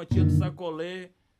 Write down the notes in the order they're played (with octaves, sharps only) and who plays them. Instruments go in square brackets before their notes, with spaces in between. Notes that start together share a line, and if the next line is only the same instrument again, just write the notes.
[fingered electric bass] A#2
F#2
D#3
D3